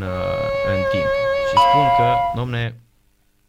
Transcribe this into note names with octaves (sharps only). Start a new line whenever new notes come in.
C#5
F5 B5